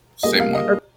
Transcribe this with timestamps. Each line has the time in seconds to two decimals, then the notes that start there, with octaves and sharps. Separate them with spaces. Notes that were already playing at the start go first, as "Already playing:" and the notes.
0.23 G3 A#3 F4 G#4 D#5
0.40 F5
0.55 D#5